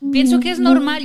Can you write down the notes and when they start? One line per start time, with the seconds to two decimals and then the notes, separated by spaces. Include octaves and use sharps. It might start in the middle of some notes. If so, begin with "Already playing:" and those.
0.01 C#4
0.14 C4
0.27 B3
0.58 B3
0.67 C4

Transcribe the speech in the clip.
Pienso que es normal.